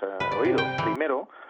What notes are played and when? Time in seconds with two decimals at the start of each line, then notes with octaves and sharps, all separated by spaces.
0.20 B4
0.32 D5
0.45 C3
0.58 G5
0.78 E3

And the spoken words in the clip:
eh, oído. Primero,